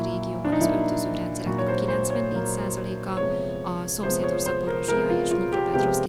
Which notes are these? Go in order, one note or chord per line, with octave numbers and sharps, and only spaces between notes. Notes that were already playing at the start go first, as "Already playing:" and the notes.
Already playing: A#2 F#3 A#3 E4
D4
D#4
A#2 F#3 A#3 E4
A#2 F#3 A#3 F#4
C#5
C5
C5
C#5
A#2 F#3 A#3
C3 F3 G#3 B3 C#5
C3 F3 G#3 B3 C5
C#5
C5
A#4
C3 F3 G#3 B3 A#4
F4
F4
G4
C3 F3 G#3 B3 G4